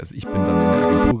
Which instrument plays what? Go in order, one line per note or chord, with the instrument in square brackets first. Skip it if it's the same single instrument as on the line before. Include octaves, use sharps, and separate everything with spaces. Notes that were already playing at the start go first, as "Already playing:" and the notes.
[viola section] G#3 B3 D4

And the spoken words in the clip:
also ich bin dann in eine Agentur